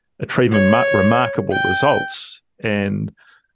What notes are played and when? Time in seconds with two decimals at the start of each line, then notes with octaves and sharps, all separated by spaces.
0.51 C#5
1.52 G5